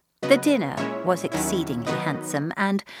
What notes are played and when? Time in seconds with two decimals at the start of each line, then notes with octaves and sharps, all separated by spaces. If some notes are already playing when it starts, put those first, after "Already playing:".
0.23 C#3 F#3 B3 B4 D#5
0.77 A#2 G#3 C#4 E4 C#5 E5
1.32 D#2 D#3 F#3 C#4 E4
1.87 D#3 F#3 B3 D#4 B4 D#5